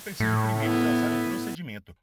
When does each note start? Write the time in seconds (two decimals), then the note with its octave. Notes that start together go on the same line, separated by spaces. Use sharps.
0.20 A2
0.60 B3 E4